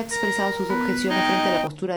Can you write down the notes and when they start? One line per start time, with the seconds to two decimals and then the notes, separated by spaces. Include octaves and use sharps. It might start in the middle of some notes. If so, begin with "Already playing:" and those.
0.12 A#4 A#5
0.70 B3 B4
1.10 G#3 D#4 D#5 G5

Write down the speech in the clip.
expresado sus objeciones frente a la postura